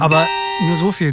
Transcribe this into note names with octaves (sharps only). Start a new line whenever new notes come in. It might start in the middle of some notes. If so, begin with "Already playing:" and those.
G4 A#5 E7